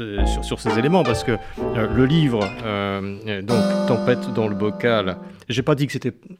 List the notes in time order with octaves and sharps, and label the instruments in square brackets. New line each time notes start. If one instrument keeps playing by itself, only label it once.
[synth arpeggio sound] A1 [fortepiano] F5 G#5
[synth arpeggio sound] A3 A#4 [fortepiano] D#4 G4 G#4 [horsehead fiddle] G5
[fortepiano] A4 C5 [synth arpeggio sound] D5 A5
[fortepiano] B1 B2 A3 [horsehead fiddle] G4
[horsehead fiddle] B3 [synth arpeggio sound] F5 D#7
[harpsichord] F3 G3 B3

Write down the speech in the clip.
sur, ces éléments parce que le livre, donc Tempête dans le bocal, j'ai pas dit que c'était